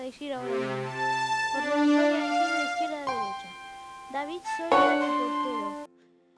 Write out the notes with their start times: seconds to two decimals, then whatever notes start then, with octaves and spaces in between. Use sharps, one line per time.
0.35 C3
0.81 A5
1.52 D4
2.04 F5
3.07 G5 C6
4.45 A5
4.72 D4 C#5 F#5
5.00 C6